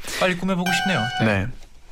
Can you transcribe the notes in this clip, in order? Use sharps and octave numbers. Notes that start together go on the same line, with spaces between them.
F#5 G5